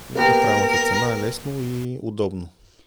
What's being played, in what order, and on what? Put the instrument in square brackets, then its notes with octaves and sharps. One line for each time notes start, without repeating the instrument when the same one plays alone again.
[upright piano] A#3 B3 G4 [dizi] A#4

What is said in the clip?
правилната цена, лесно и удобно.